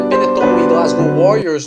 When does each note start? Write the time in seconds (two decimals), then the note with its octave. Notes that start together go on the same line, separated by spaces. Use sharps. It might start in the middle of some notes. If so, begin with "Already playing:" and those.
Already playing: B2 G3 B3 D4 D5
0.12 C5
0.40 B2 G3 B3 D4 B4
0.98 D3 F#3 C4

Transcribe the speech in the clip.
Benetton e Glasgow Warriors